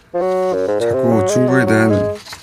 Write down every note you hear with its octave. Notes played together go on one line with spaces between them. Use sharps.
F3
F#3
F#2
G#2
A#2
C3
F#3
G#3
F#3
F#3
G#3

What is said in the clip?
자꾸 중국에 대한